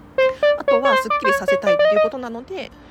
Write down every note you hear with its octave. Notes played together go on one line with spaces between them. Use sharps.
C5
D5
C#5
C#5
C5
D5
C5
C#5
C#5
D5
D5
D#5
D#5